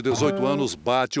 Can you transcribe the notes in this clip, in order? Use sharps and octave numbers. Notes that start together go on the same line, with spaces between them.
A#2
A2
G3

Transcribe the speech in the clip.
18 anos bate